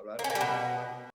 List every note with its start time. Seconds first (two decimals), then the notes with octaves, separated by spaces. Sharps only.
0.19 A#3
0.24 C#4
0.30 A#3
0.35 G3
0.41 B2